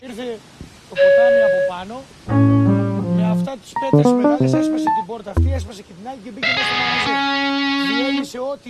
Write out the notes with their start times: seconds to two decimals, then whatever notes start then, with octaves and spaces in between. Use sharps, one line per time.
0.97 C#5
2.26 A2 C#4
2.66 G3
3.03 F3
3.76 A#5
3.93 D3
4.05 B3
4.24 D4
4.40 C3
4.53 D#4
4.87 A5
5.37 E2
6.44 E5 F5
6.57 B3 G#4
7.07 C#4